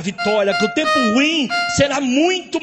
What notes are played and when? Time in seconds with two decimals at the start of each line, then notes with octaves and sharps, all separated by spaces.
0.19 F5
0.52 F5
0.84 D#5
1.50 F5